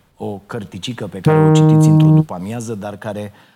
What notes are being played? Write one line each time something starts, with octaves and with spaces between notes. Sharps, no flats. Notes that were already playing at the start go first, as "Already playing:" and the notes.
D#3